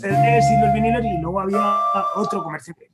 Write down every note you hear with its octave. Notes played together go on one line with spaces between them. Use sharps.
C#2 D3 F5
D5 E5 F5 D6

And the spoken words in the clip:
CDs y los vinilos y luego había otro comercio,